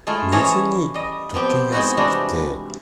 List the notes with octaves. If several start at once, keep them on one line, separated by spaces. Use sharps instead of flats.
G#3 A3 E4 F4
E3 C#4 G#4 A4 A#5
G3 D#5
F3 B3 C4 G4
G#3 B3 C4 D#4 E4 F#4
C3 E3 G3 G#3 D4 F#4